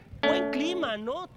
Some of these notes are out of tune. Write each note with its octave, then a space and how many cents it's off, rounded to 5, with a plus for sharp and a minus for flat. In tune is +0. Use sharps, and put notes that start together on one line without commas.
A3 +0 C#4 +35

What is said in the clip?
Buen clima, ¿no?